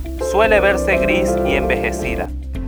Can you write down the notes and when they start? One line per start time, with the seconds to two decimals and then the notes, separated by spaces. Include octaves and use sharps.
0.20 D4 A4 C5
0.44 E3
0.55 A#4 D5
0.68 E3
0.92 G3 C5 E5
1.09 E4 G4
1.16 G3
1.28 F4 A4
1.39 E3
1.45 G4 A#4
1.63 E3 F4 A4
1.86 A2
1.99 F4 A4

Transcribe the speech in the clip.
suele verse gris y envejecida